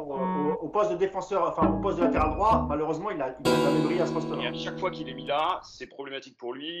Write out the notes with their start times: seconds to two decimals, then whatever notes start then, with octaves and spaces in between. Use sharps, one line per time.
0.15 F#3
1.62 A1 G3 D#4 E4 E5 G#5
2.01 C4 D4 A4
2.16 G#1 D#2 C5 D#7
2.51 D#2 B3
3.45 D#2 E3 F#4 A#4 B4 A#5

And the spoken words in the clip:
au, au, poste de défenseur, enfin au poste de latéral droit. Malheureusement, il n'a jamais brillé à ce poste-là. Et à chaque fois qu'il est mis là, c'est problématique pour lui.